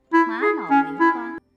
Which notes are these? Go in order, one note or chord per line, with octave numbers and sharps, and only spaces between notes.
E4
G#4
C#4
E4